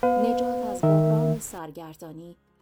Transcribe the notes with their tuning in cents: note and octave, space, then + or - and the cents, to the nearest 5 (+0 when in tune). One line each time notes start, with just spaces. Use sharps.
B3 -10 B4 +35 F5 +35
D#3 +0 A#4 +5 E5 -10